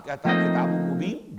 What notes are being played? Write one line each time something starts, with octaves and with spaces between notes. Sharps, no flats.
F3 A3 A#3 C4 D#4 D#5